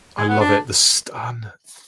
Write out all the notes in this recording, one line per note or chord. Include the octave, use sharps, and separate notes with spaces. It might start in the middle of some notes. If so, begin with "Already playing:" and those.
G#3
B3
D4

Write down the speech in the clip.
I love it. The stun